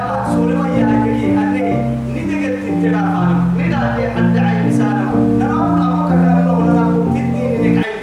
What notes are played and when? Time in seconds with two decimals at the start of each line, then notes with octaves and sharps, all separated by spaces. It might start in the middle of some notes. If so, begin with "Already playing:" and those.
Already playing: C2 A#2 G3 F5
0.10 C5
0.25 F2 F3 A#3 D4 D5
0.74 C2 A#2 A#3 D4 C5
1.23 G2 G3 D4
1.61 F5
1.72 C2 C3 A#3 D5
2.20 G2 G3 D4
2.69 G2 F3 D4 G4
3.17 C2 C3 F3
3.66 C2 A#2 A#3
3.82 D5
3.99 C5
4.15 A#2 F3 A#3
4.63 C3 A#3 D4
5.11 C2 A#2 G3 A#3 D4 A#4
5.57 G5
5.60 F2 F3 D4 F5
6.00 D5
6.09 F2 F3 C4 C5
6.22 F5
6.34 D5
6.46 C5
6.58 F2 D3 F3 A#3 D4 A#4
6.67 C5
6.76 A#4
7.07 F2 C3 A#3 G4
7.34 D5
7.45 C5
7.55 C2 A#2 F3 A#3 D4 A#4